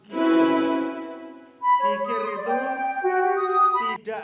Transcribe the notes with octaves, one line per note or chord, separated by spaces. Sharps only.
C4 C#4 E4 F#4 B4
B5
C#5
D#6
C6
D5
G5
G5
F#4
G4
D#6
B5